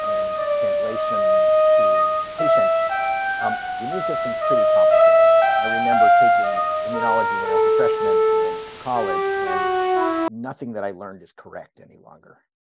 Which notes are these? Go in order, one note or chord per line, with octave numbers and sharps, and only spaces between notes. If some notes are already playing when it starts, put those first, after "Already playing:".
Already playing: D#5
D5
D#5
E5
G5
F#5
E5
D#5
E5
G5
F5
D#5
A#4
A4
A4
G4
F#4
E4